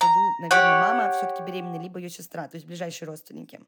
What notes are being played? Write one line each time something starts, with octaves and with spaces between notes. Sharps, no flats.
A#5
G4 C#5 F#5